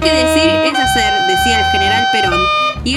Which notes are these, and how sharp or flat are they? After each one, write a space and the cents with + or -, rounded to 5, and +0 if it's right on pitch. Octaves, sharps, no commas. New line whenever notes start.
D#4 +25
G5 -30
D#5 -45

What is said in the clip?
que decir es hacer, decía el general Perón, y